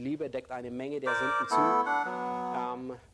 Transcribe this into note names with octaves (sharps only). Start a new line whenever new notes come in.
A#4 C5 D5 D6
A3 B3 E4 A4
D4 F#5
F#3 B3